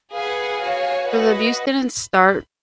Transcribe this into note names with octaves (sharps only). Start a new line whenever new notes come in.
G#4 B4 F5 F#5
F#4 C#5 G#5
F#4 B4 D#5 F#5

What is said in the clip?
So the abuse didn't start,